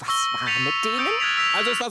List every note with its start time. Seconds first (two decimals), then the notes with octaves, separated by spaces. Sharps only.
0.08 C#6 E6 A#6 G7
0.46 G6 A6 B6 C#7 D#7 F7
0.97 D#6 E6 G6 C#7 D7
1.20 F6 F#6 G#6 A6 B6 F7
1.37 E6 B6 F7